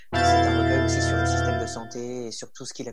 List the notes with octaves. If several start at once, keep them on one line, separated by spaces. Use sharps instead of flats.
F2 B2 E4 F5 G6 A6